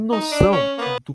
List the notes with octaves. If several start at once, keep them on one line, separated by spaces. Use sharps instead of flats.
D#4
D4
C#4
A#3
B3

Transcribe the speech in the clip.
noção do